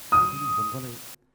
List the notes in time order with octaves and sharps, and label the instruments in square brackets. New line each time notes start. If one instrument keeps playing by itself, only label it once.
[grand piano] D#6